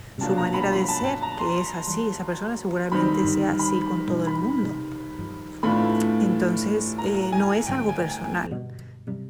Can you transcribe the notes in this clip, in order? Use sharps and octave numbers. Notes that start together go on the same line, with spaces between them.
B2 F#3 A#3 D4 F4 A5
A#5
B5
B5
A5
A5
A#5
C6
D#3 G3 C4 D#4 B5
B5
B5
A2 E3 A3 D4 F4 B5
A#5
G#5
G5
G#5
G#5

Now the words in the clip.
su manera de ser, que es así, esa persona seguramente sea así con todo el mundo. Entonces, eh, no es algo personal.